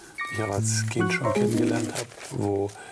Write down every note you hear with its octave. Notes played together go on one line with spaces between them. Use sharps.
D6 A#6 C#7
A2
F3 F#4 C#6 F#6
C5 C#5 E5 A#5 C6 C#6
G#3 G#4
B3 D#4